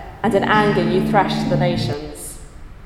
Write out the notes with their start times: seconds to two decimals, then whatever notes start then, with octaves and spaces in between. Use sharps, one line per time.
0.23 C3 G3 A#3 D4
0.54 C3 D#3 A3 D4
0.85 D#3 A3 D4
1.15 D#3 A3 D4
1.45 D3 A3 C4
1.76 A#2 F3 A#3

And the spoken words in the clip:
and in anger you thrashed the nations.